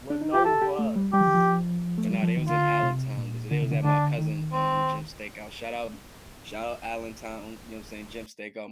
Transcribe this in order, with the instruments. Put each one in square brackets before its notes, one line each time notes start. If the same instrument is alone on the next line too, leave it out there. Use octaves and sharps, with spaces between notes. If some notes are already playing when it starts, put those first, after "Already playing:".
[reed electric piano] D4
D#4
[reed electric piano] F4 [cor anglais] G4
[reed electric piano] G4 [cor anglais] A4
[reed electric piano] G4
A3
G3
[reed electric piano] G3 [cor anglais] G4
[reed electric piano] F3
D#3
F3
A3
G3
F3
D#3
[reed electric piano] D3 [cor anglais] F4
[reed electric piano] C3
A#2
D3
C3
D3
[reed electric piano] D3 [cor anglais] D4
[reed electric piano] D#3
[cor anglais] C4